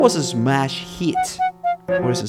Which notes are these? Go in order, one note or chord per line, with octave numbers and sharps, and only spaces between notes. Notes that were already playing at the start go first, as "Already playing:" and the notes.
Already playing: F3 F#3
F#5
F#5
F5
F3 C#5
F#3
F3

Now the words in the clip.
was a smash hit. What is a